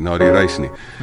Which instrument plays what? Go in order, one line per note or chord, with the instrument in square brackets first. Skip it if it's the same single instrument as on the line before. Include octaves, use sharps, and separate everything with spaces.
[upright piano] C#3 F#3 C#4